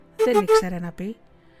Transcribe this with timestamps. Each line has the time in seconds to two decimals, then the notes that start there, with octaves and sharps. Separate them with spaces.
0.19 A4
0.34 G#4
0.48 A4